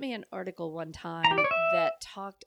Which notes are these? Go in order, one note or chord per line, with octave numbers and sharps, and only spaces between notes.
A#5
G4
D5
C#5
E5